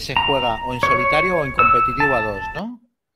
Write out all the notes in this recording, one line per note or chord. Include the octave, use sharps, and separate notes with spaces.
A#5
C#5
E6
A5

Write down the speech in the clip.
se juega o en solitario o en competitivo a dos, ¿no?